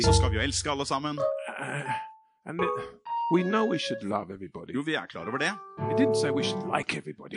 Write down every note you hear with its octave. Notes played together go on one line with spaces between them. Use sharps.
C#2 F#2 E4 A#4 A5 F6
C#5 D#5
A5
G#4 B4 C#6 D#6
A#5
C#5
G4
A2 D3 A3 B3 F#4
G3 B3 D4 F4 B4